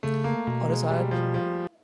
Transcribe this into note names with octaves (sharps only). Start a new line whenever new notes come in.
C#3 A3
A#3
B2 A#3
G#3
G3
F3
F3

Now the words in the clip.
Und deshalb